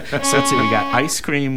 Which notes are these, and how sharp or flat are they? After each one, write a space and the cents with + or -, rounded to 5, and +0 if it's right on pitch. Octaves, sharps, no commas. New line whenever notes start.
C#4 +0 C#5 +0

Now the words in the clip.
so let's see. We got ice cream.